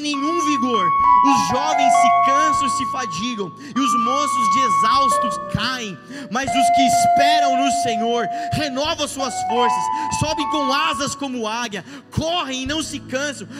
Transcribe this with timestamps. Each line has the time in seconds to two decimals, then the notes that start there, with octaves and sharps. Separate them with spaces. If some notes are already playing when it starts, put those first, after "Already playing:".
0.14 C#6
0.74 C#6
1.04 B5
1.27 G#5
1.50 F#5
1.72 F5
1.94 C#6
3.76 D6
4.06 C#6
4.37 C#6
4.67 C#6
5.12 D5
6.47 F5
6.93 F5
9.20 F#5
9.50 A5
9.57 B5
9.64 A5
10.10 A5
10.40 C#6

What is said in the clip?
nenhum vigor. Os jovens se cansam e se fadigam, e os moços de exaustos caem, mas os que esperam no Senhor renovam suas forças, sobem com asas como águia, correm e não se cansam,